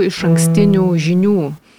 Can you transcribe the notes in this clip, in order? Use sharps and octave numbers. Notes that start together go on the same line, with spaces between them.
E3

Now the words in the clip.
iš ankstinių žinių.